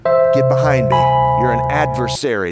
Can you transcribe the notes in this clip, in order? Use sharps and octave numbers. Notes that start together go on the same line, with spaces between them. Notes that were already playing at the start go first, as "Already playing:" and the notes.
E3 C5 E5
C3
D2
D2 G#5 B5
D2
D2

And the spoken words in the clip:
Get behind me. You're an adversary.